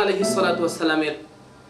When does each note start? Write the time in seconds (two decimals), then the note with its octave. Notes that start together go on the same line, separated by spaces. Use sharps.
0.22 B2 F#3 A3 E5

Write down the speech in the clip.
আলহি সাল্লামের